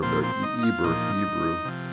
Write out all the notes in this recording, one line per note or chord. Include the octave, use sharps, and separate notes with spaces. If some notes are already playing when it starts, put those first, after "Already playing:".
A#2 F3 C4 C5
C4 C5
D#4 D#5
D#5
F4 F5
A#2 F3 D#4 D#5
C3 F3